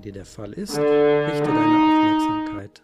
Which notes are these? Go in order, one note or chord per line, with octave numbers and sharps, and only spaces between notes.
D3
D#4